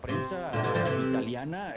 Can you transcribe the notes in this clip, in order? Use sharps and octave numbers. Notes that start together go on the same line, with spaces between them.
C3
A#2 D3
C3 E3
D3 F3
C3 E3